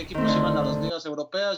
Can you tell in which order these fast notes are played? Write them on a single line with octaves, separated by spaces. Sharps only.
D#3 C4 A3 D#4 D3